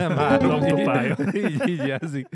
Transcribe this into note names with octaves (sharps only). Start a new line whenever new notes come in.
A4
C#4
C4
B3
C#4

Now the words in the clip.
M3, az autópálya. Így, így, így jelzik.